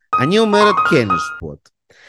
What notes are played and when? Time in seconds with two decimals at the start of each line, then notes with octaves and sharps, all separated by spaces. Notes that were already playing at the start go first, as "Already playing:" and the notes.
0.13 D#6
0.52 A#5
0.61 C6
0.69 C#6
0.77 D#6
0.85 F6
1.10 D#6